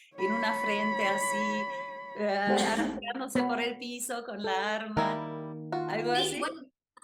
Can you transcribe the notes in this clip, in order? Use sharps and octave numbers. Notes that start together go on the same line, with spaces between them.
C#5 B5
G#3 B3 G4 A4 C5 F#5
B3 C#5 B5
A4
D#3 G3 A#3 E4 A#4
F4 F#4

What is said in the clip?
en una frente así, uh, por el piso con la arma, algo sí, así. Bueno,